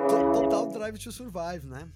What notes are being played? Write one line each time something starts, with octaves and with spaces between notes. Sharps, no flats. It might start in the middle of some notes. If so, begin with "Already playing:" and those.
Already playing: C#3 E3